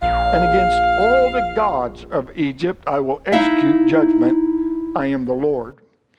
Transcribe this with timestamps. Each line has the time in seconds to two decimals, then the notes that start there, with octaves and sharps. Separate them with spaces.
0.03 A#1 F5
3.32 D#4 E4 E5 F5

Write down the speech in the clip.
And against all the gods of Egypt I will execute judgment. I am the Lord.